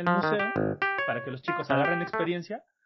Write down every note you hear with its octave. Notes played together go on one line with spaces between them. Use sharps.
F3
D#3
G4
G#1
G4
C#5
F4
C#3
G4
A3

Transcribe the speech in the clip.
el museo para que los chicos agarren experiencia,